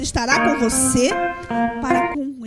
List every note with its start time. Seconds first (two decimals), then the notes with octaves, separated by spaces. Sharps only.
0.32 A#3 D#4 A#4 C#5
0.72 C4
1.11 F4 C5
1.51 A#3
1.90 F4 A#4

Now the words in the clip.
estará com você, para com